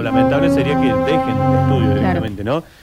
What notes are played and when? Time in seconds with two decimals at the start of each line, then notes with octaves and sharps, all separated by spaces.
0.09 E2 C3 C4
0.38 C#4
0.67 C4
1.23 F#2 C#3
1.80 C4